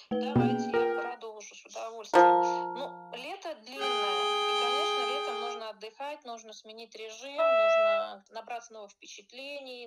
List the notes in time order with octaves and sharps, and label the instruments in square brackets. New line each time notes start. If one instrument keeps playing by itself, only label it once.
[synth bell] A3 B4 G7
[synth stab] B2 [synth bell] A#3 C#4 G#4 [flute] G5
[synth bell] F4 [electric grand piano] A#4 [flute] G5
[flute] G5
[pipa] F3 A#4
[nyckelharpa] G#4 G5
[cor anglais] E5